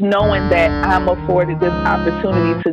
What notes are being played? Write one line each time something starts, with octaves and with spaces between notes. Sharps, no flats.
F1 E2 B2 D3
C2
D#3
C#2 F3 D#4
A2 E3 F3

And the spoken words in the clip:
knowing that I'm afforded this opportunity to